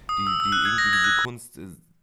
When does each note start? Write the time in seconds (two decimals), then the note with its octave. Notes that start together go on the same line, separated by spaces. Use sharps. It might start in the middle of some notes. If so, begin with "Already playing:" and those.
0.09 D#6
0.27 E6
0.40 E6
0.52 F#6
0.65 G#6
0.78 A#6
0.93 G#6
1.04 F#6